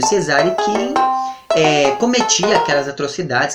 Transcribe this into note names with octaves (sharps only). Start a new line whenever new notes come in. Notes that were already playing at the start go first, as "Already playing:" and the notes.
A5
E5
G#4
G3
C4
E5
F#4
G#4
A4
G#3
A#4
F4